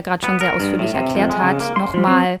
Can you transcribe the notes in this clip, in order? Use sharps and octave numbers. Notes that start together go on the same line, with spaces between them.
B3
A#4
G2
A2
C3
F2
G#3
C#3
A#3
C6
F3
C4